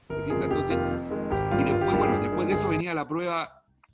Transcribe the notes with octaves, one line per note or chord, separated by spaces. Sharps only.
G1 A#4
F2 C#3 F3 A#3 G#4
F1 G4
F2 D#3 A#3 F4
F2
D#3 G#3
G#1 G4
G2 G3 A#3 F4
G1 F4
G4
G2 D#3 G3 A#3 G4
G#4
G2
D#3 G#3
G1 G#4